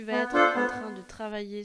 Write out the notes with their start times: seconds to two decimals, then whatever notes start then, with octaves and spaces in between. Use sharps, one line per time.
0.12 B3
0.33 D4 F4 A4 C5
0.55 B3